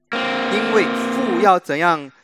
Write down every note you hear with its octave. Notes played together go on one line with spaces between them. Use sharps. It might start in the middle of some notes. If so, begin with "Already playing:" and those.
A#3 C4